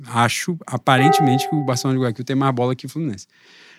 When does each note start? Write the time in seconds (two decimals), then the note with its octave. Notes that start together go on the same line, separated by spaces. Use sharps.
0.98 G4 G#4 F#5